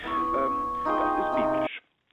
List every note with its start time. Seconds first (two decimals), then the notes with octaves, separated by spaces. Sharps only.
0.04 B3 E4 C#5
0.85 D#4 F4 G#4 G5
1.32 C3 D#4